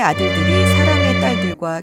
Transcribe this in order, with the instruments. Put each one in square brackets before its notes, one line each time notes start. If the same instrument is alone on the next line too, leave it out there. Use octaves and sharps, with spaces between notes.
[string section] F#2 D5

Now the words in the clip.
아들들이 사람의 딸들과